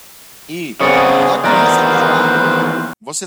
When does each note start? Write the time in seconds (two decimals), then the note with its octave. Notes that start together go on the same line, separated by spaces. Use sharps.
0.80 C#3 B3 C4 G#4 C#5 D5 C#6
1.44 E2 D#3 B4 C5 D5 F5 A#5